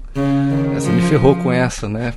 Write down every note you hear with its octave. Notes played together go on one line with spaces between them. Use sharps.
C#3
D#3
F3